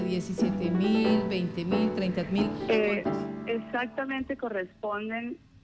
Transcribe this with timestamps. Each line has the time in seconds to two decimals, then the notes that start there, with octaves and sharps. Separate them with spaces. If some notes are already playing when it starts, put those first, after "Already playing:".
Already playing: A2 F#3 A3 G4 A4 B4
0.38 G2 E3 B3
0.64 E4
0.75 F#4
0.84 G4
0.94 A4
1.04 B2 F#3 A3 G4 B4
1.71 D2 D3 F#3 B3 F#4 A4
2.38 E2 D3 A3
2.60 G4
2.71 D4 F#4
3.05 D2 D3 G3 E4 G4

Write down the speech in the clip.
¿17 mil, 20 mil, 30 mil? Eh, exactamente corresponden